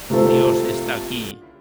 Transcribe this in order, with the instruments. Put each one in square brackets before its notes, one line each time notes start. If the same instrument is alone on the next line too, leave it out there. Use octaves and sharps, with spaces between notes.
[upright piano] C3 A3 F4 A4 C5